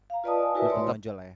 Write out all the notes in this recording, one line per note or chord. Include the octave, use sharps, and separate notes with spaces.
F5 A#5
F4 B4 D5 D#5 A5 D#6
G#5 D#6
E4 F#4 A#4 B4 D5 E5
C#5 C6